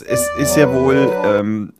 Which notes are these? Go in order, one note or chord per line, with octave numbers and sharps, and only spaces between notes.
E2 D5
E2
F#3
E2 B4
D3
F#3
D4